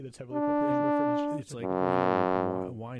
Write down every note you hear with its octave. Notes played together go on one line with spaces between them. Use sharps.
D4
F#2